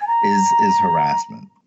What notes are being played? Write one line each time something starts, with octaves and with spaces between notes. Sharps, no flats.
G#5
A#5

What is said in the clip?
is is harassment.